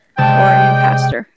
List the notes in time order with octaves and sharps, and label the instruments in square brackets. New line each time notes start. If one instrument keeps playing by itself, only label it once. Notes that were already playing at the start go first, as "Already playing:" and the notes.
[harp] C3 G#3 A5 [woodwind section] D5 D#5 G5